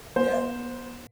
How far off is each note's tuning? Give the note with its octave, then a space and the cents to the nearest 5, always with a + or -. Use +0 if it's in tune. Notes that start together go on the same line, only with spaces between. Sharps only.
B3 -35 C5 +0